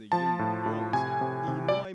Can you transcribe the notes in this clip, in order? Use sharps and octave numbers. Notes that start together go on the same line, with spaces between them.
F3 A5
A2
A2
C3 G#5
C3
C3
D5